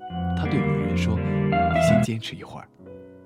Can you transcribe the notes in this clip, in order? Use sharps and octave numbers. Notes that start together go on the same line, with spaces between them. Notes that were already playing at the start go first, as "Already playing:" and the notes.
Already playing: F#5
F2
D3 G3 A#3
F2
D3 G3 A#3
E2 F5
F5
E5
B2 G#3 B3